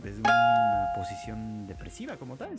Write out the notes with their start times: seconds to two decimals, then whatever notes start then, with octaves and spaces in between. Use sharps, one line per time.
0.25 F5 G#5